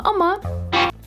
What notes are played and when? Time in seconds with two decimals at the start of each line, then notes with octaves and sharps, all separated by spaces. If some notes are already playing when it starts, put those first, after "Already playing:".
0.44 F2
0.73 G3 C#4 F4 D6